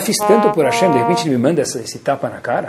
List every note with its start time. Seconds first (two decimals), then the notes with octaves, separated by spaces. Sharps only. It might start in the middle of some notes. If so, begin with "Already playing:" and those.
0.20 G#3
0.62 A#3